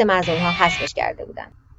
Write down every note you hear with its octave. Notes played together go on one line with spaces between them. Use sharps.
B2 D#3
G4
F#4
D3 A3